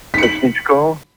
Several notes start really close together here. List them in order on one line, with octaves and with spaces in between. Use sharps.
B6 C#7 F#7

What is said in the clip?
pesničkou.